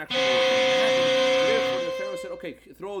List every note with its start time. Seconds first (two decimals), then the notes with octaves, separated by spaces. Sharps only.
0.11 B3 C#4 C5